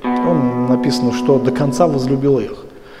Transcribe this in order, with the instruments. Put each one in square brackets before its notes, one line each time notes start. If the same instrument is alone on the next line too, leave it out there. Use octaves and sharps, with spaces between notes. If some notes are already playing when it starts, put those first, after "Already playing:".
[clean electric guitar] B2 B3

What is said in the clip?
Он написано, что до конца возлюбил их.